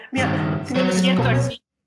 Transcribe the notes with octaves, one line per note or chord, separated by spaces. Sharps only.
G2 D#3
F#3 C#5
B2